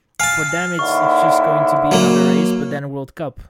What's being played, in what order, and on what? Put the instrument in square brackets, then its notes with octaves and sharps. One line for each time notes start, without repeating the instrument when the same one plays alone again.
[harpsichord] F5 A5 [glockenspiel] G#5 F6
[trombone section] D#2 D3 E4 [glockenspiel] C#6
[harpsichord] F#3 A#3